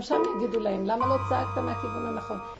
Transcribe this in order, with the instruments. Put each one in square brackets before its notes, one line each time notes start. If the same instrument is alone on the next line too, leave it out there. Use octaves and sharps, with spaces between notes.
[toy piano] F4 A4
[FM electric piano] G2 B5 D6 [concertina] A#3 D#6 [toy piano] C6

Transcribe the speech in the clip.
שם יגידו להם, למה לא צעקת מהכיוון הנכון?